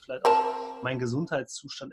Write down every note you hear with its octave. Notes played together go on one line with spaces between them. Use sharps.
C4 A#4 A5